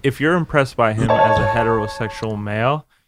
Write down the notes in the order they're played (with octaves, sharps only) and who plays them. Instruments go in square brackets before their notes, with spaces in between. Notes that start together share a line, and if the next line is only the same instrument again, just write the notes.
[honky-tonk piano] C#5 A5